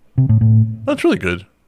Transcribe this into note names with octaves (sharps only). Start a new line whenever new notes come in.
C3
A2
A2